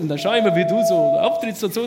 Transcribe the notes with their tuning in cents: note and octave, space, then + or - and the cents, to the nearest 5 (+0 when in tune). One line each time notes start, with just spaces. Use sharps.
E5 +20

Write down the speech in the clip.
und dann schaue ich immer, wie du so auftrittst und so.